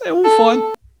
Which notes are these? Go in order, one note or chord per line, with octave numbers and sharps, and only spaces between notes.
A4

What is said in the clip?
They're all fine.